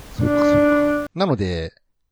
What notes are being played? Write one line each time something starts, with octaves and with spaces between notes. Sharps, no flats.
D4